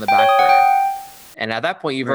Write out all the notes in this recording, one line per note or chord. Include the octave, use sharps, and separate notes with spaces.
G5
C#5
D#6
F#5
G5